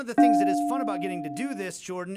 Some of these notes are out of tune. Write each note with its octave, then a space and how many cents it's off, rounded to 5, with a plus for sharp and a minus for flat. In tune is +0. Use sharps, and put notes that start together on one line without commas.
D4 +0 F5 +0